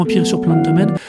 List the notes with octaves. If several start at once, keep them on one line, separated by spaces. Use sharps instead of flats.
F#3 A3 B3 A4
E3 E4 F#4 F5 F#5
D#3 F#3 A#3 D5